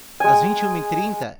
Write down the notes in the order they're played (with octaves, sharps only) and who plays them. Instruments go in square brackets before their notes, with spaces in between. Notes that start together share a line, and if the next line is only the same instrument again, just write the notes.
[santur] G#3 G#5